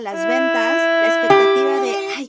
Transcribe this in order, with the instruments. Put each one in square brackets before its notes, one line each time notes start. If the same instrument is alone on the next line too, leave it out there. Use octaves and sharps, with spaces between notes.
[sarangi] E4
[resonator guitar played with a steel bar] G4